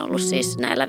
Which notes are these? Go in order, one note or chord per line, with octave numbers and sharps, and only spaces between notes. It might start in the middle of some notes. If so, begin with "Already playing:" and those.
F#3 F#4
F3
A#2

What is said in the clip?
ollut siis näillä